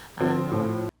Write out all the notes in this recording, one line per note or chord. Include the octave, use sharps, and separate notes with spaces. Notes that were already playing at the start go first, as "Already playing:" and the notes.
F3 C4
A2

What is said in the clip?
あの、